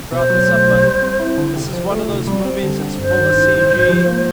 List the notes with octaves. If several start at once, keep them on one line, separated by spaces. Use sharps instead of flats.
B2 C5
F#3
A3
B1
G3
C4
E4
D3
C3
F3
A3
C2
G3
C4
D3
D3
G2 C5
D#3
A1
A1
G#2
F3
A#3